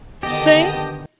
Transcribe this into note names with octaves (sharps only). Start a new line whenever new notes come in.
D3 D#3 B3 G4 D#5 A5